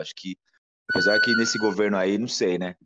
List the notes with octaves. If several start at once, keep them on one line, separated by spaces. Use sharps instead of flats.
F#6
F6
F#6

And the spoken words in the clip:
Acho que, apesar que nesse governo aí, não sei, né?